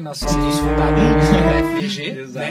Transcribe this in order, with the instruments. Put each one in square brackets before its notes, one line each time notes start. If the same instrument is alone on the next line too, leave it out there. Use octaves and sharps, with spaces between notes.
[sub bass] F1 [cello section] D3
[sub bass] A#1 [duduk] D#3
[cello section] E4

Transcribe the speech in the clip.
Nós somos Sim. os fundadores lá da FVG, Exato.